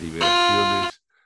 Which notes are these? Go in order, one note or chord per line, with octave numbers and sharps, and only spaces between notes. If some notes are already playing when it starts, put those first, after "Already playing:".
F4